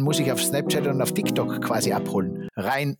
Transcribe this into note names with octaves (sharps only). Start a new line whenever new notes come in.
F#3 B3 E4
D#3 F#3 B3 D#4
B2 G#3 C4 D#4
E3 G3 B3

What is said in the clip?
muss ich auf Snapchat und auf TikTok quasi abholen. Rein,